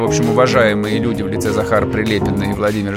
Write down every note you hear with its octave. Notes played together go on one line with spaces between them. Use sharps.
D#3 G#4
G#4
G#2 A#4
G#4
C#3 A#4
A#4
F2
A#4
C3
C#2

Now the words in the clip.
в общем, уважаемые люди в лице Захара Прилепина и Владимира